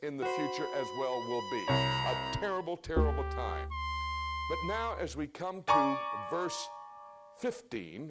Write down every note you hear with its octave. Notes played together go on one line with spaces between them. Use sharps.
F#4 C5 B5
C2 C#5 A#5
D2 G4
C6
D5 G#5 A#5 C#6 D6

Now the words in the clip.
in the future as well will be. A terrible, terrible time. But now, as we come to verse 15